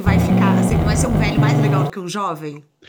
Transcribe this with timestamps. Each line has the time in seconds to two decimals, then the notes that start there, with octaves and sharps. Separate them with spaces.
0.06 E2 A#2 F3 G#3
0.30 A#2 F#3
0.69 F#1 D#2 E3
1.09 G1 D#3
1.37 B2 D3 D4